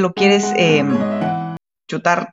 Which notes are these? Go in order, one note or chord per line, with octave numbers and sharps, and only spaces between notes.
G#3 F#5
G#3 F#5
G#2
C#5
G#2
D#5
E5
E3 F#5